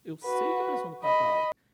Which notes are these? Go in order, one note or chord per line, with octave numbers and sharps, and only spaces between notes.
F#4 B4
D#5 B5